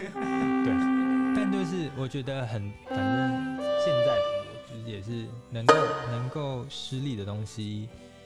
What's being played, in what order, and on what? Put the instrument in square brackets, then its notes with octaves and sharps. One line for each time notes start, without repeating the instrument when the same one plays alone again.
[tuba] C4 [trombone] G4
[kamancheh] C4
D5
[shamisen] A#4 C#5 D#5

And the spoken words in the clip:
对。但就是我觉得很，反正现在的我就是也是能够能够失利的东西